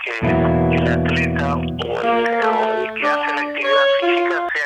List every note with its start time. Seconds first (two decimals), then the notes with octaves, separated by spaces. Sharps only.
0.22 E2 B2 F#3 A#3 B3 E4
2.03 A#3
2.41 A3
3.02 D4
3.63 C#5
4.02 F4